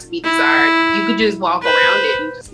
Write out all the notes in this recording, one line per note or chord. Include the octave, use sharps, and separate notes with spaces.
E4
B4 C5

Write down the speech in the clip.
to be desired. You could just walk around it and just